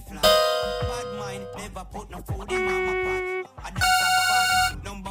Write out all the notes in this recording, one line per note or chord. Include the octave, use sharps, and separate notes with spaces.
B4 C5 D#5 F5
F#4
F#5 F6